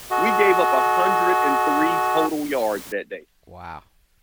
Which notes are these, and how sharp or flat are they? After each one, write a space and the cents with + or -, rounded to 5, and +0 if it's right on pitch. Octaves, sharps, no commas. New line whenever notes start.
F#4 +0 A4 -40 D#5 +0